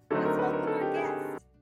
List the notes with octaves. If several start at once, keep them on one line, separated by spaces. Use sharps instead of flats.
D3 F#3 A3 C4 D#4 A4
A#4
B4
A#4
A4
G4
G#4